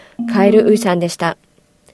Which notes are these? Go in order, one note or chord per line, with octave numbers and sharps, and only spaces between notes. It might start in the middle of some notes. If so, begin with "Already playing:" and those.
A#3
A4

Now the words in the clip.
カエル・ウーさんでした。